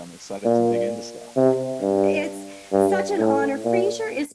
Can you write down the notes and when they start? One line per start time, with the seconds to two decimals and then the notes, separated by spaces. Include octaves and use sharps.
0.45 A#2
1.36 C3
1.81 G2
2.72 G2
3.18 A2
3.64 A#2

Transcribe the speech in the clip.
I'm excited to dig into stuff. It's such an honor. Fraser is